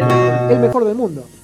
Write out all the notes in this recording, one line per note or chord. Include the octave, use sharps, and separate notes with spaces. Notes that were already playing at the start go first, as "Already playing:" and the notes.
Already playing: B2
F#4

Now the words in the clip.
El mejor del mundo. El mejor del mundo.